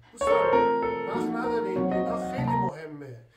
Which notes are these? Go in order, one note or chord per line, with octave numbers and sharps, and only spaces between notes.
C#5
A4
A#4
C5
A3 C4 F4 A4 A#4
A4
F3 A#3 D#4 F#4
A#4
F#3 C4 F#4 C#5
D#5
F5
F#5
C3 F#3 A#3 A5
A#5